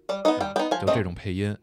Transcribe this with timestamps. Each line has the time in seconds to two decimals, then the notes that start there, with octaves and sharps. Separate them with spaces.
0.09 G3 D5
0.25 B3 D#4 D#5
0.40 G3 G5
0.56 B3 D#4 G5
0.71 F3 G#5
0.87 A3 C4 D#5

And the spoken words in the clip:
啊，就这种配音。